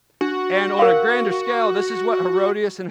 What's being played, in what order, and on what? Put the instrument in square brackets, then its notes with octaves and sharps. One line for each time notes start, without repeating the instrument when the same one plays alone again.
[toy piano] D4 [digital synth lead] F#4
[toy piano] A#4 F5